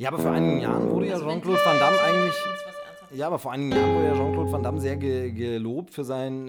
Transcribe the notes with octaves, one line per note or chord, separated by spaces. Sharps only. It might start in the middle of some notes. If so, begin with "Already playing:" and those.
E2
A#1
D5
F#2 C4 G#4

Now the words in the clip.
Ja, aber vor einigen Jahren wurde ja Also Jean-Claude Van Damme eigentlich. Ja, aber vor einigen Jahren wurde ja Jean-Claude Van Damme sehr ge gelobt für seinen